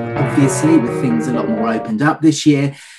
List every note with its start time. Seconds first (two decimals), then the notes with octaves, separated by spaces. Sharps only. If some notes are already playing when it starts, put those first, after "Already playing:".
Already playing: A#2
0.16 C2
0.40 F#3
0.63 F#3
0.87 D#3
1.10 D#3
1.34 G3
1.57 A#3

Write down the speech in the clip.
obviously, with things a lot more opened up this year.